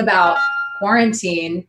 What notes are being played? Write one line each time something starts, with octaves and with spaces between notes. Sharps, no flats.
F6
G#5
F6